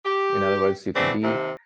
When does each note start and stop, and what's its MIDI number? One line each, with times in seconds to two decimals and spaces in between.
0.05 0.73 67
0.96 1.12 49
0.96 1.12 52
0.96 1.12 59
0.96 1.12 60
0.96 1.12 62
1.23 1.50 39
1.23 1.50 48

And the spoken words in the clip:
In other words, you could be,